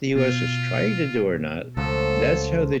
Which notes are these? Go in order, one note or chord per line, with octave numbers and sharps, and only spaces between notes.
B2 F4
C#2 F3 F#3 A3 A4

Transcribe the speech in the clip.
the U.S. is trying to do or not, that's how the